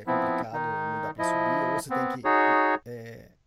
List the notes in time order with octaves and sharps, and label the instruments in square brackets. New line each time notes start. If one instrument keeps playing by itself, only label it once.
[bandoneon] F3 B3 C4 E4
D#3 D#4
F3 E4 D#5
B3 C4
D#4 F#4 G#4 C#5